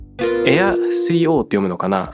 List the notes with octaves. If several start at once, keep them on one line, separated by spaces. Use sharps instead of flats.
B3 F4 A#4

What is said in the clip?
エア CO って読むのかな？